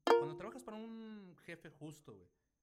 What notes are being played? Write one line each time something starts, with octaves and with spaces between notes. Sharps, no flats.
F4 A#4